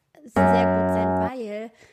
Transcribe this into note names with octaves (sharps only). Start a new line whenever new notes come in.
F#2